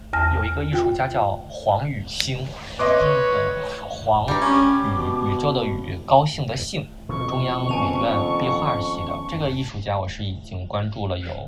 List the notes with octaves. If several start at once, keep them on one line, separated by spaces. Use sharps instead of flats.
E2 G#5 A5 F6 A#6
F4 G5
B4 C#5 D#5 C6 D6
G2 G3 A#5 D6
C#4 D6
B2
F2 B2 E3 F#3 C#6
D#3 B3 C#4 G#5 A5 F7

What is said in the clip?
有一个艺术家叫黄宇星，嗯呃，黄宇宇宙的宇，高兴的兴，中央美院壁画系的这个艺术家，我是已经关注了有